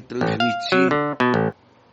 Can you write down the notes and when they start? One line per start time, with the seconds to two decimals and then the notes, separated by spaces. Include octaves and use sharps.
0.21 A1
0.40 F5
0.72 F#3
0.91 D3
1.20 B2
1.34 A1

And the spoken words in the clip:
transmitir,